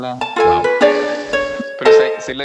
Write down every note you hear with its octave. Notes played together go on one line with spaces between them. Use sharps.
A5
F4 A4 G#5
B4
D4 G#4 C#5 D5
C#5
A4 C5 D#5 A5